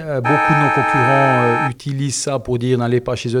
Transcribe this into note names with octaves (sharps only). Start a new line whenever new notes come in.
D#4 A4 G5 G#5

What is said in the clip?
Euh, beaucoup de nos concurrents euh, utilisent ça pour dire dans les pages chez The